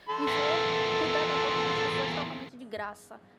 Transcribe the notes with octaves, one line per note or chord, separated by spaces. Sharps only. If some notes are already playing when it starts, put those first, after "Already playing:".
A4 C6
E2 A#2